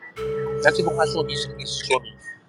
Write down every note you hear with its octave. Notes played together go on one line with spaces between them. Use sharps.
C2 C#3 A4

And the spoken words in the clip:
那这个话说明什么呢？是说明